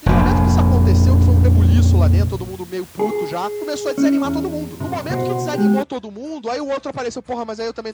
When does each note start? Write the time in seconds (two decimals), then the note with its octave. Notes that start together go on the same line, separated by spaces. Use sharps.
0.06 F1 A#1
2.99 G#4
3.98 C#4
4.24 E2
4.80 F#2 C3
5.09 C2 B2 F#4 C5
5.53 G#3 G4